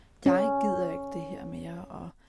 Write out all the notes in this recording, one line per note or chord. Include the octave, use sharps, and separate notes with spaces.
C#4